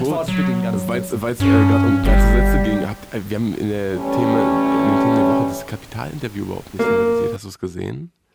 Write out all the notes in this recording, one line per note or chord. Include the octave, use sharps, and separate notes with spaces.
F#3
G2 C#4
G1 G3
E3 G3 A3 C#4
A#3